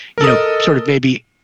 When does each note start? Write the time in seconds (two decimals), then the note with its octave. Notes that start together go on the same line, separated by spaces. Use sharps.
0.18 A#4
0.21 A4
0.24 D#6
0.27 D#5